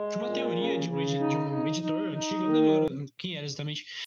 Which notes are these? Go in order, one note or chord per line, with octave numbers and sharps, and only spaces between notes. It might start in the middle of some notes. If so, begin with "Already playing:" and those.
Already playing: G#3
A#2
C#3
C#3
D#4
D#4
D#4
D#4
D#3